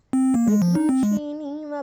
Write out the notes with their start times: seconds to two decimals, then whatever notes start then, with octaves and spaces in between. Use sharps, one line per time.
0.13 C4
0.34 A#3
0.48 G#3
0.62 F3
0.75 D#4
0.89 C4
1.03 G#3